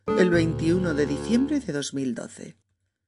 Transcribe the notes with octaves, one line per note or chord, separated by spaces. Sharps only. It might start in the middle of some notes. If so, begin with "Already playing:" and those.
G3 A3 D4 A4
D1 D2 A#2 D3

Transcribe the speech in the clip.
el 21 de diciembre de 2012?